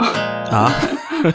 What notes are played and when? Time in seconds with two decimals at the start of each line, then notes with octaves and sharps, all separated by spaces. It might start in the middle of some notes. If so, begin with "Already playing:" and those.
Already playing: F3
0.14 A#2 G#3
0.67 A#2 G#3